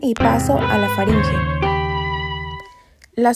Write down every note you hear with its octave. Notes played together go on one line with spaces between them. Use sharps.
E2 G#2 C3 C4
B4
D#2 C#3 C5 C#5
G4 B5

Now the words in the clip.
y paso a la faringe. La